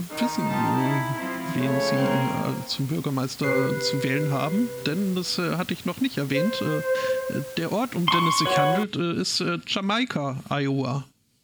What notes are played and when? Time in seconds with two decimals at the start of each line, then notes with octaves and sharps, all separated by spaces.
0.10 D#3 D#4
0.47 F4 G4 A5
0.76 E4
1.15 F3 C4 E4
1.58 C#3 A3 C#5
1.96 A#3 C4
3.43 C3 B4 C7
6.34 C5
8.08 C6 C#6
8.46 F#4 B4 C#5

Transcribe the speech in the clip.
wissen, äh, wen sie äh, zum Bürgermeister zu wählen haben, denn das äh, hatte ich noch nicht erwähnt. Äh, der Ort, um den es sich handelt, äh, ist äh, Jamaika, Iowa.